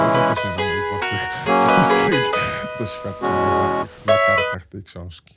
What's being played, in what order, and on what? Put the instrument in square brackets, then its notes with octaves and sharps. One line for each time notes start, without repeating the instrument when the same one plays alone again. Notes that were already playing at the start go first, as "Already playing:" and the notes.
Already playing: [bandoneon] C#3 E3 G#3 C#4 E4
[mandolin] B4 D#5
B4 D#5
G#4 B4
F#4 A#4
[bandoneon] F#3 A#3 C#4 [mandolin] G#4
[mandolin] B4 D#5
G#4 B4
G#4 B4
B4 D#5
[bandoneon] E2 B2 G#3 C#4 F#4
[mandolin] C#5 E5
B4 D#5